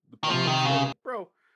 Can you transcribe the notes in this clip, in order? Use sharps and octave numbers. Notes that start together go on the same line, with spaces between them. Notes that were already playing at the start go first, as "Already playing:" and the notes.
D#3
C3 F3
D#3
C#3